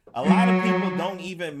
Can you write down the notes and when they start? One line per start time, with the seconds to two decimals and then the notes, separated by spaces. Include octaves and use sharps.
0.23 F#3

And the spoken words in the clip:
A lot of people don't even